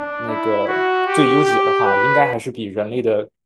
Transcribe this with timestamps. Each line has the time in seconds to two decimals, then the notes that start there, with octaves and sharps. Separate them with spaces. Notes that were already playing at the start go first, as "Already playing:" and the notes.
Already playing: D4
0.29 E4
0.68 F#4
1.07 G4
1.45 G4
1.84 B4